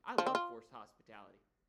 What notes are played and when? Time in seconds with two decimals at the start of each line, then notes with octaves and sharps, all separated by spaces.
0.18 F3
0.27 C4
0.35 F4